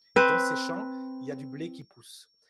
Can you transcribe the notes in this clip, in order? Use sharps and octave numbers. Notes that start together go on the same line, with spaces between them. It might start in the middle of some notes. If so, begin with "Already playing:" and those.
C4 B4